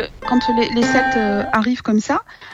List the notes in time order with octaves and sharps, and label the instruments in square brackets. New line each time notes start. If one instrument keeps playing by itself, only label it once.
[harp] C5 A5
[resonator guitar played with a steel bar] C4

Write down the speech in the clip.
quand les, les Celtes euh, arrivent comme ça,